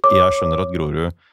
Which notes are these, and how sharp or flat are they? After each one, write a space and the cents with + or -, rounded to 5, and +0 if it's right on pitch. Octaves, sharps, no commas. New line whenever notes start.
C#5 -5 D6 +0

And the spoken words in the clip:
Jeg skjønner at Grorud